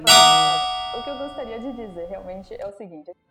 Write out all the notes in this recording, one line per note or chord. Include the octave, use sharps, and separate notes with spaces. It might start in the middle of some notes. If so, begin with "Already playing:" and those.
E5 F#5 A#5 D6 D#6